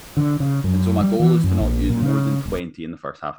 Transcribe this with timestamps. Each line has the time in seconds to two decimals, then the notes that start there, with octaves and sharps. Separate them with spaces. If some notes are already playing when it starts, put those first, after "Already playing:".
0.17 D3
0.40 C#3
0.64 F#2
1.01 G3
1.20 E3
1.44 F#2
1.60 A#1
1.89 A#2
2.02 C#3
2.45 D#1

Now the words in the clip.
And so my goal is to not use more than 20 in the first half